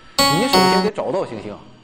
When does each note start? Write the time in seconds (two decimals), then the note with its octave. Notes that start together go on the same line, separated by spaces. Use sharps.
0.19 C#4
0.53 F#3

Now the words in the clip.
你首先得找到行星，